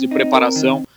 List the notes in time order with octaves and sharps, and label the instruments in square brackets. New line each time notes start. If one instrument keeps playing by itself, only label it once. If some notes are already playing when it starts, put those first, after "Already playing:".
Already playing: [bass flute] C4
[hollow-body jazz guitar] D#4
A#4
D#3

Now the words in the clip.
de preparação